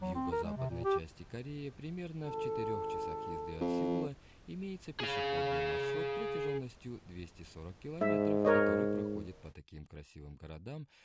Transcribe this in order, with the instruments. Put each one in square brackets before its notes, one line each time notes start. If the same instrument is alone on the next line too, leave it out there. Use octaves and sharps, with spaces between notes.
[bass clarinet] F#3
C4
A#4
G#3
C3
A#2
G4
[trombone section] G#1 A4
[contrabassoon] F2
[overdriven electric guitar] G#4 F5
[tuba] G#2 [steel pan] E5
[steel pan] A#4 C#5 D#5